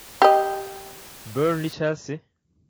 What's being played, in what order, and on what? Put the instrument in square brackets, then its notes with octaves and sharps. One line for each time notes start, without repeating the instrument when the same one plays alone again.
[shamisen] G4 D#5